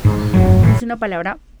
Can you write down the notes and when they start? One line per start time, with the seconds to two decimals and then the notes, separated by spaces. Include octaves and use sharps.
0.05 G#2
0.34 F1 G2 F#3
0.59 A2 E3